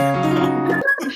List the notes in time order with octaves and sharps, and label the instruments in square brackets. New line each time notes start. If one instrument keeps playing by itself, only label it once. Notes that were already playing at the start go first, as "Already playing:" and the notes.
Already playing: [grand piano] C#3 C#5 F5
F#3 C#4
D#4
F4
C#3 D#4 F#4
F#3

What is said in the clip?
um,